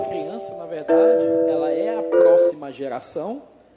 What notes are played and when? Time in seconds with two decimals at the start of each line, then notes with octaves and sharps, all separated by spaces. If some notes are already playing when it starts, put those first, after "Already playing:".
Already playing: G4 D5 E5 G5
0.88 E4 B4 D5 E5
2.12 F4 A4 C5